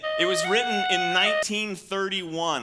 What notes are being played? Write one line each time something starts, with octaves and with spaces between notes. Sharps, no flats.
D#5
F#5
D#5